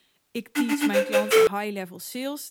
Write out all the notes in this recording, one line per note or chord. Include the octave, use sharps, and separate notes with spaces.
D4
D4
D4
C5
C5
A4